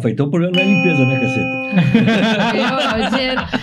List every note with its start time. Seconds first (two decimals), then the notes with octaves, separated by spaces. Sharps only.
0.54 C4 D#7 F#7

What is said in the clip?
Falei, então o problema não é limpeza, né, cacete? Eu, o dinheiro.